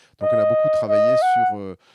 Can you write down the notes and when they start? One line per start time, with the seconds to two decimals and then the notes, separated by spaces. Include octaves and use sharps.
0.22 D#5
0.89 D#5
1.22 F#5